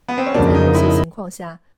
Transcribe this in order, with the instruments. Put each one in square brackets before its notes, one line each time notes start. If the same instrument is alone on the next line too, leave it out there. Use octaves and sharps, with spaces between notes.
[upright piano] B3
C4
C#4
[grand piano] F2 C#3 F#3 A#3 [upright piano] D4
[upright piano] D#4
E4